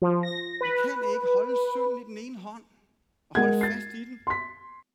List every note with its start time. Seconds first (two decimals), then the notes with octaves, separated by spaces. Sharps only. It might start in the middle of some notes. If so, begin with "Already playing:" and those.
0.02 F3
0.23 A#6
0.61 B4
3.35 G#3 A#4 F#5 G#6
3.61 A6 C7
4.27 C6 B6